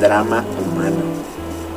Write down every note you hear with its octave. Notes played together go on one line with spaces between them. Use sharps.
G#3
E3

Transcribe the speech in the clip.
drama humano.